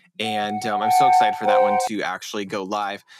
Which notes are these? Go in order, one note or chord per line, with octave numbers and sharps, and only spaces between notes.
F#5
F#5 G5 A5
C5 F#5 G5 A#5